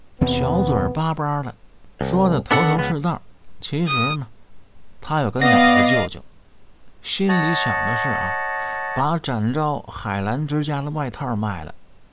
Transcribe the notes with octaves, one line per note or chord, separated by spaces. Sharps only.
D#2 B2 B3 C4
C2
B3 D4 A4 F#5
C#2 B3
D#6
B3 D5 D#5 F5 A#6
C#5 D#5 F#5 A5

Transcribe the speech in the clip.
小嘴儿巴巴的，说的头头是道。其实呢，他有个鸟的舅舅，心里想的是啊，把展昭海澜之家的外套卖了，